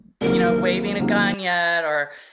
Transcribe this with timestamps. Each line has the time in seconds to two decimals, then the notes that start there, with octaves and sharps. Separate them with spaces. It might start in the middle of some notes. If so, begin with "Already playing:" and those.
0.21 C#2 C3 D#3 F#3 A#3 A#4
1.00 C#2 C3 D#3 F#3 A#3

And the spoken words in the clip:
you know, waving a gun yet or